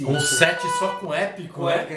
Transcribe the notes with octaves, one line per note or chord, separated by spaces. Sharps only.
F#6
B4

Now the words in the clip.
Um set só com épico, Com né?